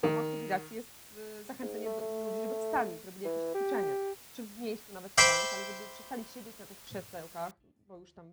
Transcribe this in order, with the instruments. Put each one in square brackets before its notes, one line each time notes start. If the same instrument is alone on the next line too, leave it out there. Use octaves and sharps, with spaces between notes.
[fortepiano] D#3
[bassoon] G#2
A3
A3
E3
G4
[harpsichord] C5 E5 G5 B5 C6 D6